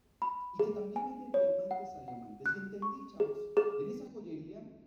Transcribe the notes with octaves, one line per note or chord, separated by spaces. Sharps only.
B5
G#4
G#5
C#5
F#5
F#5
F#6
C#6
G#4
G#4